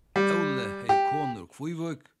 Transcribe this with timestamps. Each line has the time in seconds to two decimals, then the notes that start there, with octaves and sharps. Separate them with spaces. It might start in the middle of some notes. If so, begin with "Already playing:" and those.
0.16 G3
0.89 G4